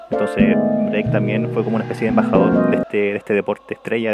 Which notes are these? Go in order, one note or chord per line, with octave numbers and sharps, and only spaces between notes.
A4 C5 D5 F5
D#3 G#3 A3 B3 D5
B2 D#3
A3 B3
F3 C#4 F#4 A#4 C5
G3 B3 C5 D#5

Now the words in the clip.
Entonces, Drake también fue como una especie de embajador de este, de este deporte estrella